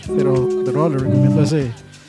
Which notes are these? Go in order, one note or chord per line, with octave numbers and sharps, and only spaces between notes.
G#3 F#4
G#2 C3 G3 D4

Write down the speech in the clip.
Pero de nuevo le recomiendo ese,